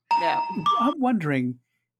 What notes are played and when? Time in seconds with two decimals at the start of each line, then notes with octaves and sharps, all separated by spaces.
0.11 A#5
0.66 D6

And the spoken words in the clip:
Yeah. I'm wondering,